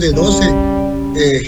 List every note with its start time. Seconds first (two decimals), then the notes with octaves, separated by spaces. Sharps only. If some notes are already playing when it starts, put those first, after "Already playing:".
0.14 C#3 G3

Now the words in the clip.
de 12 eh,